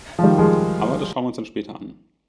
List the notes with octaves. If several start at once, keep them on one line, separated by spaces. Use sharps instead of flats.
F3
D#3 G3
F3 G#3